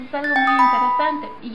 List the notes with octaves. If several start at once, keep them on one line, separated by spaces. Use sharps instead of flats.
A6
G5
D#6
B5